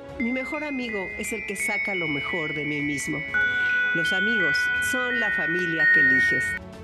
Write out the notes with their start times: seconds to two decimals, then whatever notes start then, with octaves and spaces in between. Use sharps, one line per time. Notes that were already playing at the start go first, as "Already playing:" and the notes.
0.20 C7
0.54 D#7
0.89 B6
1.25 D7
1.60 C#7
1.94 F#7
2.29 B6
2.64 D7
3.00 C#7
3.34 F#6
3.69 D#7
4.05 G7
4.40 B6
4.74 D#7
5.10 A#6
5.45 D#7
5.80 A#6
6.15 C#7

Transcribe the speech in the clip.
Mi mejor amigo es el que saca lo mejor de mí mismo. Los amigos son la familia que eliges.